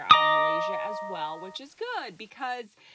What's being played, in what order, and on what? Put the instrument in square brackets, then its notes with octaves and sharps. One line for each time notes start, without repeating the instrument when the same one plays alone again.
[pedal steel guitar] D#5 A#5 D6 D#6